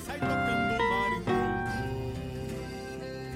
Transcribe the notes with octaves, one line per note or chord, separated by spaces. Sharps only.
G2 C3 F5
A#4 B5
A#2 F#4 G5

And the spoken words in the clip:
sai tocando marimbondo.